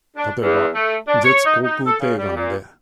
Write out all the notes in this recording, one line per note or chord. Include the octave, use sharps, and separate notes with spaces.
D4
E2
A3
D4
C#5
D#4
D#4
A4
C#3
G3
A#2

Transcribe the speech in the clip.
例えば、舌口腔底がんで